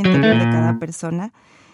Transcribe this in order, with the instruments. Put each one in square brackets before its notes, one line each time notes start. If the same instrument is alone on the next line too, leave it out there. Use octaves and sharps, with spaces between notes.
[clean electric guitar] F#3
C#3
A3
A#2